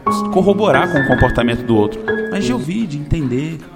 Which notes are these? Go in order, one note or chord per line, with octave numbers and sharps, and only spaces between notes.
G#3 C#6
A2
F3 G#6
A6
A2 G#6
A6
B2
A3
A3 G#6
B2